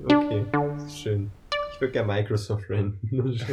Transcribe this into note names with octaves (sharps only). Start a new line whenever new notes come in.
D4
D3
D5